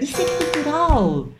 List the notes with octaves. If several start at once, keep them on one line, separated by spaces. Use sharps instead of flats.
A#1 A#3 F#4 B4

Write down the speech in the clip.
Isso é cultural.